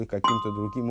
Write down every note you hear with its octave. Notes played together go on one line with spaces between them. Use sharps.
C6 D#6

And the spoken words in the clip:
их каким-то другим